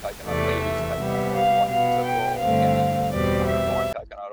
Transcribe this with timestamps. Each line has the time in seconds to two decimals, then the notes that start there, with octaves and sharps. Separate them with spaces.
0.26 E2 C3 E3 A3 D5
0.61 E5
0.97 C3 G3 B3
1.33 F5
1.68 B2 B3 F5
2.04 G5
2.40 G2 D3 A3 C4 F5
3.12 E2 B2 G3 C4 D5
3.48 E5